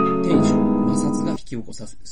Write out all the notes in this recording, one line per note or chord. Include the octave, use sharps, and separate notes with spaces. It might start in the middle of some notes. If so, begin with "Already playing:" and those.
Already playing: C#3 F#3 A3 D#6
G2 D#3 G#3 B3 E4